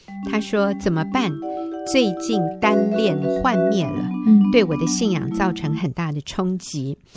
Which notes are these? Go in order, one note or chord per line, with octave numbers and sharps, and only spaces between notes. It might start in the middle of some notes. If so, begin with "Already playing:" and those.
G3
C#4 G4
G3
C#4 G4
G3
C#4 G4
G3
C#4 G4
E4
G4 D5 F#5
E4
G4 D5 F#5
E4
G4 D5 F#5
E4
G4 D5 F#5
F#3
C#4 F#4 B4 E5
F#3
C#4 F#4 B4 E5
F#3
C#4 F#4 B4 E5
F#3
C#4 F#4 B4 E5
F#3
B3 D4
F#3
B3 D4
F#3
B3 D4
F#3
B3 D4
F#3
A3 E4
F#3
A3 E4
F#3
A3 E4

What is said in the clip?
她说怎么办？最近单恋幻灭了，嗯，对我的信仰造成很大的冲击，